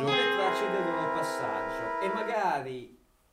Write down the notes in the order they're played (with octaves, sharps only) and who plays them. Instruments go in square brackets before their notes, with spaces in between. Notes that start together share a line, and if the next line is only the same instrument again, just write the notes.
[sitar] C4 G#4
[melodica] E4 A#4 B4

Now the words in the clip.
non le tracce del loro passaggio e magari